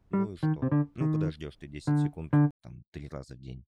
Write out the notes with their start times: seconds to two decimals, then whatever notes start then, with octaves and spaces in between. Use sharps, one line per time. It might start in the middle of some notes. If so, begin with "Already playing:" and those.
0.13 G3
0.43 D#3
0.62 C3
0.71 D3
1.01 D#3
1.87 D3
2.33 D3